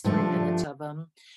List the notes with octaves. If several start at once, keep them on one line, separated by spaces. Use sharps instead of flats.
G2 F3 A3 D4